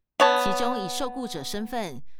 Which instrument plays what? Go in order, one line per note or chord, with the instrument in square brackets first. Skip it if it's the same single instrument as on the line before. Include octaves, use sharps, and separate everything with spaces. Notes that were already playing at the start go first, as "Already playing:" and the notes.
[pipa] B3 C#5 A5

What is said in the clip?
其中以受雇者身份